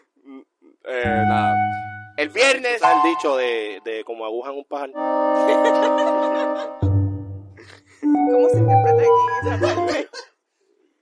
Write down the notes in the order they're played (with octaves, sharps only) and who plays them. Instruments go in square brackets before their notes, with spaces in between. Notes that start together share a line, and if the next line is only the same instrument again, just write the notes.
[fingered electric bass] G#2 [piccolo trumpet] F#5
[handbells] F#5 A5 C6
[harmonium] C4 D#4 D5
[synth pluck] G2
[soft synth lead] D4
F#5
B4
A2
G5
A#4
B5
G#6
G2
F4
F5